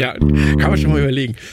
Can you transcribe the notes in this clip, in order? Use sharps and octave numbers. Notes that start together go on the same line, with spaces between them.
D2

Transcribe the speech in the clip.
ja, kann man schon mal überlegen.